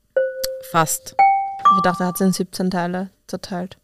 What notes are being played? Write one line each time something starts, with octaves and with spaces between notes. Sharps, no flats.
C5
G5
D6